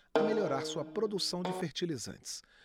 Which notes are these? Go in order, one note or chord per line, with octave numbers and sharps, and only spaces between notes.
D#3
F#3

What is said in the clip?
a melhorar sua produção de fertilizantes.